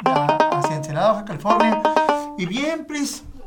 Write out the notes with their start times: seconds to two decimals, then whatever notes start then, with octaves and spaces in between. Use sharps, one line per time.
0.06 C4
0.16 D4
0.29 D#4
0.40 D#4
0.52 F4
0.64 D#4
1.50 F4
1.60 D#4
1.72 D#4
1.85 D#4
1.96 D#4
2.09 D4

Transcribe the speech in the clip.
hacia Ensenada, Baja California. Y bien, Pris,